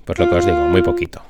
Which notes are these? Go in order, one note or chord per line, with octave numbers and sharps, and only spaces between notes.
F4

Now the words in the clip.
Pues lo que os digo, muy poquito.